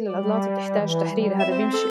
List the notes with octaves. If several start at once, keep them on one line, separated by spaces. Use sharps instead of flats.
G3 D5
E3
G3
C4 E5
C5
A4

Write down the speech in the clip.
للعضلات بتحتاج تحرير. هذا بيمشي